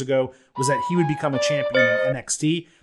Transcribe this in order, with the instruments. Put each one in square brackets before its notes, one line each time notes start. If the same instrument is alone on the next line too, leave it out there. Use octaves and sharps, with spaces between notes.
[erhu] B5
G#5
D5
[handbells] C5 A6 C#7 [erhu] D#5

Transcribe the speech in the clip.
ago was that he would become a champion in NXT.